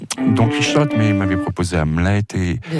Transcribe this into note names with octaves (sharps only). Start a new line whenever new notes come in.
C3
D3
D4
D4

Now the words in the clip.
Don Quichotte, mais il m'avait proposé Hamlet et,